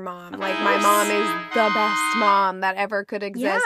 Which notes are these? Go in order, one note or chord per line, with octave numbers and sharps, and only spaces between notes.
D#4 E4 G#4
D#4 F#5 C6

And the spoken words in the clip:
mom. like my mom is the best mom that ever could exist.